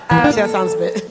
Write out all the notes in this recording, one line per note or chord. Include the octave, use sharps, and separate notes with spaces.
E3
B3
D4
A#3
A4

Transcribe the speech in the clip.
Actually, that sounds a bit.